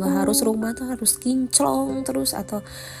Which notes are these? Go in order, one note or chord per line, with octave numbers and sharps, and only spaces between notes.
C#4
F#6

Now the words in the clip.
Nggak harus rumah tuh harus kinclong terus atau